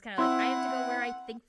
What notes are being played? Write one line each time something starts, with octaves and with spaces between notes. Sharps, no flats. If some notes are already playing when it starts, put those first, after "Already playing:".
C4 E4 F#5 C6 E6